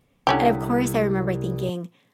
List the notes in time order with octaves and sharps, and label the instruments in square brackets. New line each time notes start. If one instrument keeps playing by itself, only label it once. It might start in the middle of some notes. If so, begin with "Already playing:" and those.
[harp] C2 E4 [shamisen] D3 C#4 G4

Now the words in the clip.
And of course, I remember thinking,